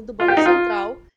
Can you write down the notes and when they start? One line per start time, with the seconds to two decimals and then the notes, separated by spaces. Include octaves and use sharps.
0.20 F4
0.28 G4
0.37 D#4
0.46 F4